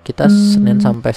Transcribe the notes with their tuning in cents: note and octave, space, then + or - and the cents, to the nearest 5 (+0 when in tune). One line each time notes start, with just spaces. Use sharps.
G#3 -25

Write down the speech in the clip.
kita Senin sampai